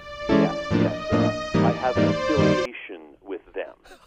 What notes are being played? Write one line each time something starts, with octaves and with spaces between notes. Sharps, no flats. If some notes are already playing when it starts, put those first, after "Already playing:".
Already playing: D5
E3 G#3 C#4 E4 A4
A2 F3 A#3 D4 D#5
A2 F3 A#3 D4 D#5
G#2 E3 G3 A#3 D#4 D5
G#2 E3 G3 A#3 D#4 C5
G2 D#3 G3 A#3 D#4